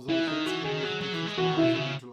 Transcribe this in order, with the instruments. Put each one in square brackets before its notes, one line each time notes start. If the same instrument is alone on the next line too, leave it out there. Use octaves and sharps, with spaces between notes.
[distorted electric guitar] E3 [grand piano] E4
[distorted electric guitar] D#3 [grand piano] D#4
[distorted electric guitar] E3 [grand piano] F#4
[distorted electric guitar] D#3 [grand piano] G#4
[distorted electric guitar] F#3
F#3
E3
G#3
[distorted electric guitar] E3 [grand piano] F#4
[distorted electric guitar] D#3
[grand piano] E4
[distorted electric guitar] B2
C#3